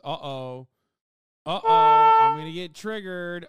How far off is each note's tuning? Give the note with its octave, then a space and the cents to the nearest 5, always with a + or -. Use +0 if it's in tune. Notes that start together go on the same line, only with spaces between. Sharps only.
A4 +25